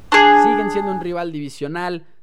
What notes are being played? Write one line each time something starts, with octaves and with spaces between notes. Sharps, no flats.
D4 G#4